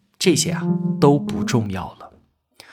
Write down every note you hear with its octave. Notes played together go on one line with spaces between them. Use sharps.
D#3
F3
F3
G3
G#3
G#3
A#3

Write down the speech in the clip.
这些啊都不重要了。